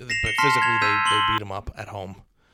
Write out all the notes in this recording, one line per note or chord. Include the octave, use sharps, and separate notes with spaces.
A#6 C7 E7 F7
C#7 G7
A5 C6 F6 B6 C7
G#6 E7 F7
E6 G6 B6 D#7
C6 F#7 G7